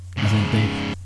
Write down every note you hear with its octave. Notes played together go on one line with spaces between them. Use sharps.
G#2 C#3